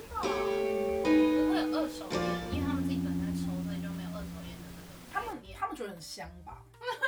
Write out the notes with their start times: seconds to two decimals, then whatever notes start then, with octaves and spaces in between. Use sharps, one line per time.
0.23 A3 G4 C#5
1.05 D#4 B4 G#5
2.10 A#2 F3 A#4 D5
2.52 F2 C#4